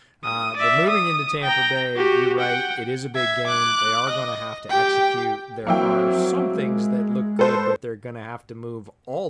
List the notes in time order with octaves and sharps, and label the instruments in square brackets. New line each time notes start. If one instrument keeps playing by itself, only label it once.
[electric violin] D#6
D5 E5
D#6
G5 A#5
F#4 G4
F#5 G5
E5 G#6
D6 F#6
D#5
G4 G5
[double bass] F#3 C4 [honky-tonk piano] A#3 E4 G5
[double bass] G#3
[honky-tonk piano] A4 B4 C5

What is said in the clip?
Uh, but moving into Tampa Bay, you're right. It is a big game. They are going to have to execute. There are some things that look good, but they're going to have to move all